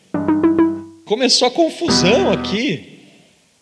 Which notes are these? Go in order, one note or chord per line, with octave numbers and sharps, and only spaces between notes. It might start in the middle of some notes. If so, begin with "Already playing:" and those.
G2 E3 G#3 D4
D#4
E4
E4
E2 B2 G3 B3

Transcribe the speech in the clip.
Começou a confusão aqui.